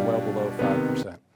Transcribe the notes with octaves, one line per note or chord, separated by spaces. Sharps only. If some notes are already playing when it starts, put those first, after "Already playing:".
Already playing: B2 G3 D4 F4
C3 D#3 B3